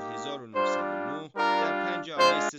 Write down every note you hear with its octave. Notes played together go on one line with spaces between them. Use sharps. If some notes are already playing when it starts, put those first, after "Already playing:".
Already playing: A#3 D#4 G4
G3 D4 F4 C5
G3 D4 F4 A#4
G#3 D4 F4 C5